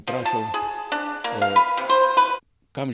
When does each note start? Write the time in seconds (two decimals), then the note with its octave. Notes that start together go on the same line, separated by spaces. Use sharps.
0.07 F3
0.25 A5
0.54 G#4
0.92 D4
1.24 A#3
1.42 F5
1.56 B4
1.77 C3
1.89 C5
2.17 B4